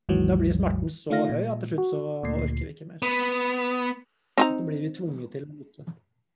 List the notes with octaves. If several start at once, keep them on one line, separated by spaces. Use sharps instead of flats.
G#1 D#2 G#2 E3 F#3
D#3 A3 F4 F5 A#6
A#2
F#4
D2 A#2 C7
B3
C4 D#4 A#5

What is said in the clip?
Da blir smerten så høy at til slutt så orker vi ikke mer. Så blir vi tvunget til å lytte.